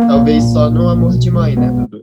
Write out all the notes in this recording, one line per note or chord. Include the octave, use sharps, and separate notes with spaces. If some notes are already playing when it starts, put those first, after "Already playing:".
Already playing: A#3
B1
A#2
B1
B1
B2
G#3
B3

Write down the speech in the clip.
Talvez só no Amor de Mãe, né, Dudu?